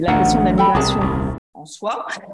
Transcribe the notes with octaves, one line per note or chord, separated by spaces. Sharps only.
A1 D2 D#4 F#5
A4 G5 B5
C2 C3 E4 G#4 A5
D#1 C2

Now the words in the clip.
La question de la migration en soi.